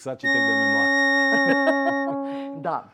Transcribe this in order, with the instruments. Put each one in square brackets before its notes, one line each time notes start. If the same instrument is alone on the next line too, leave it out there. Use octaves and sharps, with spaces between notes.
[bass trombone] C#4 [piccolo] A#6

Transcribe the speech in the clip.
sad će tek da me mlate. da,